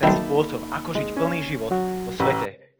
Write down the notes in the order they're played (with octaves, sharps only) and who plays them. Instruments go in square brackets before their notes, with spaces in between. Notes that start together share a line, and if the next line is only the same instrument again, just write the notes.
[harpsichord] B1 D#3 [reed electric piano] A#3 D#4 [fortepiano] E5 A5 B5
[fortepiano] G#3
C#4
[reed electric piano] F#3 F#4
[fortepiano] A1 [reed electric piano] B4 E6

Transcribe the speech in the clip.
ten spôsob, ako žiť plný život vo svete,